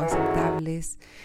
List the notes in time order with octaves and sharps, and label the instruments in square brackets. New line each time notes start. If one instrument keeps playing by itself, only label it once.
[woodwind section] E3
[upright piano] F#2 D#3 A3 E4 G#4 [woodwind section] F#3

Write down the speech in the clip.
aceptables,